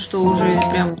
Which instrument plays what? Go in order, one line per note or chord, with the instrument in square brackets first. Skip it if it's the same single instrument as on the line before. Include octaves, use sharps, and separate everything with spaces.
[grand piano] F2 A2 [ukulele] D#4 A#5
[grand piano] E3 A3 A4 [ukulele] C5
[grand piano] F2 [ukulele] E5 F5 A#5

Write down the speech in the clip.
что уже прям